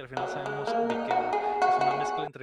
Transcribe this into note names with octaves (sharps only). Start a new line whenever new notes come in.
F#3
G#3
A#3
D#4
F#4
G#4
F#4
F#4
G#4